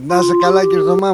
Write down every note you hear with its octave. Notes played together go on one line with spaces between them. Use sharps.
F4
G4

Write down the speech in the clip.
Να σε καλά κύριε Θωμά